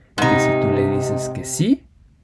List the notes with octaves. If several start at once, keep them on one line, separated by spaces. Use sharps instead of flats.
G#2 C3 D#4